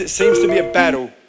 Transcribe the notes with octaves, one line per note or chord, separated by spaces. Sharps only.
A#4
F4
E5
C4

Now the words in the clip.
it seems to be a battle,